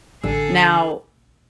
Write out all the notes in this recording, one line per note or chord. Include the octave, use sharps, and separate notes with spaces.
A1 D3 G3 G#4 A4 E6